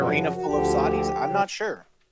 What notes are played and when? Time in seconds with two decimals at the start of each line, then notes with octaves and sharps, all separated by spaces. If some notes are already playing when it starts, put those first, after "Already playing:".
Already playing: F#2 C#3 F3 F#4
0.36 F#4
0.47 D2 D3 F3 G4
1.25 C#3 F#3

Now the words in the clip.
arena full of Saudis? I'm not sure.